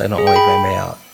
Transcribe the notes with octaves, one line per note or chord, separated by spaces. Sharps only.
G#4
G5
B5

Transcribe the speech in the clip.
I don't leave anybody out.